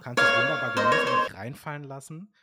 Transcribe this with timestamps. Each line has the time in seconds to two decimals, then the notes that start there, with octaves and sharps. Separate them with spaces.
0.17 C#5 F5
0.77 C5 D#5
0.92 C#5
1.07 C5